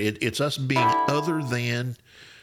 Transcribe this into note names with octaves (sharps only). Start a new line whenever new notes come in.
D3 G3 E4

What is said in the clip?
It, it's us being other than